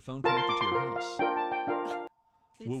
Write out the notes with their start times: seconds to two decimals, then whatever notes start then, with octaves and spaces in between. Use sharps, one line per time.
0.24 F4 A#4 A5
0.37 C6
0.49 D6
0.61 C6
0.72 F4 A#4
0.96 F5
1.19 D4 F4 A#4 G5
1.36 A5
1.52 G5
1.67 D4 F4 A#4 F5
1.91 F5